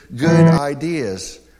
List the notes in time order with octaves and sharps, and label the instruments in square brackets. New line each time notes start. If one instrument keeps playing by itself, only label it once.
[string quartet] E3